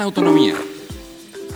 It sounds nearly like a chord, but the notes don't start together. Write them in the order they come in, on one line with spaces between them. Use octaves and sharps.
D4 G4 D#4